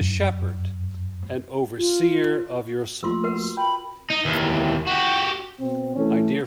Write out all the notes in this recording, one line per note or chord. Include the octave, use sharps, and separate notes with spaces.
F#2
F4
F3 A3 A#3 F4 C6 E6
A#4 B4 F#5
F#4
G5 B5
D#4
D#2 E3
F#4 G4
B2 C4
E3 A3 C#4